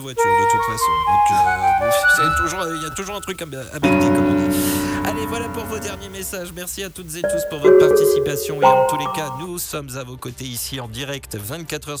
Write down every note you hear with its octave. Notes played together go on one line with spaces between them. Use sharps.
A#4
C#6
C6
G#5
F#5
G5
D5
F#6
E6
F1 G2 F#3 D#7
D5
F#4 G#4 C#5
G#4 A4
C5 G5 A#5 C6
D6